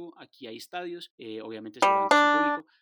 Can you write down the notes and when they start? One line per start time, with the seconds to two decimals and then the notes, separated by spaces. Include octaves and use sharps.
1.82 G3
2.11 D4